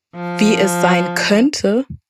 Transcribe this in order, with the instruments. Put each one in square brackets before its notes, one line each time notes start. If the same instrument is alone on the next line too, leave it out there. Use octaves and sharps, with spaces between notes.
[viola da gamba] F3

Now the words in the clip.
wie es sein könnte